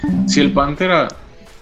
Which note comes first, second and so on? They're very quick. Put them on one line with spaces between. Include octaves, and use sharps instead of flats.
D4 F#3 C4 G3